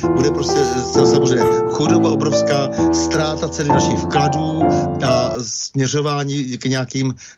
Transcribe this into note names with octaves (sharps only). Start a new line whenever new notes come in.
E2 E3 F4
G4
C2 A#2 F3 A4
A4
A1 A2 E3
D5
E2 E3
G1 F2 E3 A5
G5
G1 F2 D3 F3 F5
E5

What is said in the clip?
bude prostě samozřejmě chudoba obrovská, ztráta ceny našich vkladů a směřování k, nějakým,